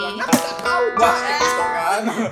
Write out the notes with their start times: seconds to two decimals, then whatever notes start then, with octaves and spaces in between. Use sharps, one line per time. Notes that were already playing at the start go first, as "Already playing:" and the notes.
Already playing: B5 D6 F6
0.28 E3
0.65 B3 F6
0.97 D6
1.03 B3 E6
1.40 B3 C6
1.59 A5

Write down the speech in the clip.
bilang aku tahu Wah. Jack," kayak gitu kan.